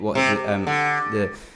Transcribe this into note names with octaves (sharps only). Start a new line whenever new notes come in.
C3
D3